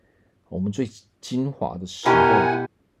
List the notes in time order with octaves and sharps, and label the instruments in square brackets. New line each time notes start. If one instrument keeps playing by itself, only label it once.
[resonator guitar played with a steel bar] B2 G4 [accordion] E4 F#5 G#5 [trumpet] A#4